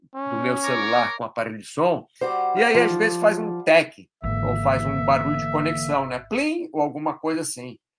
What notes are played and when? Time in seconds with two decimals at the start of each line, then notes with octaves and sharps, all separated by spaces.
0.15 C#4
0.63 A#4 C#5 D6
2.21 G3 F#4 C5 D5
2.57 F5
2.74 F3
4.24 G#1 D3 E3 A#3 E5